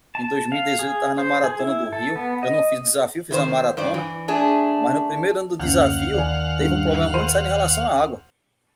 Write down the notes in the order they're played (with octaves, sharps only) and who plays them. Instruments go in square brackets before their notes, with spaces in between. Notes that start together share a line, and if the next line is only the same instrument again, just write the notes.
[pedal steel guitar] A5
F5
G#4
C5
G#4
E4
A4
B3
D#5
[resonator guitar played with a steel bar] A2 D#3 C5
G2 C5 D5
E3
A3 D4 G#4
[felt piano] F#1 G6 [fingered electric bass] D2 [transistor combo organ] F5 F#5
[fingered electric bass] D#2 [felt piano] D5 G#5
[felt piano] G2
C5 C6 D#7